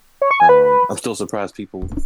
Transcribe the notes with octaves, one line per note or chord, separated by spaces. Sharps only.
C#5
C#6
G#5
B4